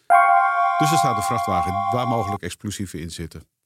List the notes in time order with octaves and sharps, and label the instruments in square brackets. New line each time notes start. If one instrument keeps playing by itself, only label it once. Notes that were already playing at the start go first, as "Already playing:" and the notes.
[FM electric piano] F5 G5 C6 C#6